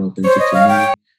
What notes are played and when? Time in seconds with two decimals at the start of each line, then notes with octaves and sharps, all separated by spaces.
0.24 C5 C#5
0.39 D#5
0.53 F5
0.68 G5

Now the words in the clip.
authentic to me